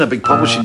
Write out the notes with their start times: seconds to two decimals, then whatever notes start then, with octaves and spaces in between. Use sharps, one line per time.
0.24 E6
0.30 A#2 D#6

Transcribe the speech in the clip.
a big publishing